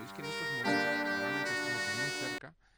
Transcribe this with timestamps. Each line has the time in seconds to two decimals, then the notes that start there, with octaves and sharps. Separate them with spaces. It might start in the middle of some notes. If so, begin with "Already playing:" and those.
Already playing: G2 G4
0.23 A#4
0.64 G2 D3 A#3 D4 G4
1.05 G4
1.46 F#4